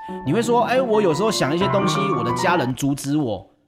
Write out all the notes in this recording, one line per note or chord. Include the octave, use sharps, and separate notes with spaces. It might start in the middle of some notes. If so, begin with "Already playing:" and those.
Already playing: A5
F#3
C3
D#3 F#3
A2
F#3
C#3 A#5
F3 B5
A#2 C6
F3
C3 B5
C6
D#3 F#3 D6
C#6
C#3 D6
F3 C#6
B2 B5
A#5
F#3 A5
G#5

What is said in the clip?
你会说，哎，我有时候想一些东西，我的家人阻止我，